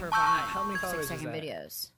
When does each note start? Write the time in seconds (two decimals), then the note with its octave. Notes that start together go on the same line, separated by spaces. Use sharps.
0.12 A5 C#6 E6 G6
0.27 C#6
0.75 G#6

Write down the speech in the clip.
Per Vine. How many followers Six second videos.